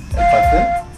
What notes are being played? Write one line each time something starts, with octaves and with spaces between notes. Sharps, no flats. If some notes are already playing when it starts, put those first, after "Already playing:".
F5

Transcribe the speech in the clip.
el pastel,